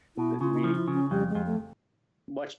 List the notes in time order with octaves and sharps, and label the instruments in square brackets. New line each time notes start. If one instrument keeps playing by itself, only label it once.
[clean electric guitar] B2 [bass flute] E4
[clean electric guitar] C#3 [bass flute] F4
[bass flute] D#4
E4
[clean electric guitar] F3
[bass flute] E4
[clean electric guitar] C#3
[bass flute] C#4
[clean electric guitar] F2 [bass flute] G3
[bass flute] G#3
[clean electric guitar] F2
[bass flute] A3